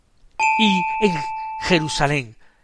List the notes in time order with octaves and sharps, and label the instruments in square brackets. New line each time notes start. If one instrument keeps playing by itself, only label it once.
[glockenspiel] A5 D7 E7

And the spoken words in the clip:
Y en Jerusalén